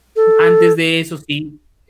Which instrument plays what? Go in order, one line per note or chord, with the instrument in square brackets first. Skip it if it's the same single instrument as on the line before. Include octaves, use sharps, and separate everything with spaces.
[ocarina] A4